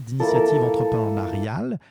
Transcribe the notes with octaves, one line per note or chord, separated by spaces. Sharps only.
F3 A#3 E4 A4
A#4
A4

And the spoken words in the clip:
d'initiatives entrepreneuriales